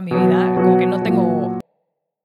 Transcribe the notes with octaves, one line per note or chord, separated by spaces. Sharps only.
B2 F#3
B2 F#3 F#4
A#2 F#3